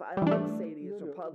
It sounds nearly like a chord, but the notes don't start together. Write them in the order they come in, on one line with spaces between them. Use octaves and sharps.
G3 E3 D4 A3